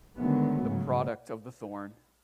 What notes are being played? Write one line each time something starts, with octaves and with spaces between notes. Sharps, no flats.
D3 D#3 F#3 G#3 A3 B3
G#2 C#3 F#3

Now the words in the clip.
The product of the thorn,